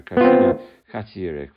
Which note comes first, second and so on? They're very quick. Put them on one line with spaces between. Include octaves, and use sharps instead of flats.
B3 F4 C4